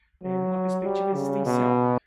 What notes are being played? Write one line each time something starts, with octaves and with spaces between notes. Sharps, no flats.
F#3
G3
C#3
B2